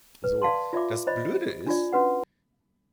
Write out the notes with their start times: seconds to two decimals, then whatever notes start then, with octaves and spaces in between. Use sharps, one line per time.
0.24 B4
0.42 D5 F5 A5 C6
0.73 F4 D5 E5 D6
1.07 C5 D5 D#5 B5
1.66 D4 F4 D5
1.92 C#4 F#4 B4 F#5